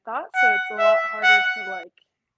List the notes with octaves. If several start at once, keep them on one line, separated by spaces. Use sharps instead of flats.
F#5
E5
F#5